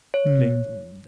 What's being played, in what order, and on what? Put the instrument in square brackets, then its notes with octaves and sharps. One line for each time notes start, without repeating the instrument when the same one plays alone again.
[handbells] C#5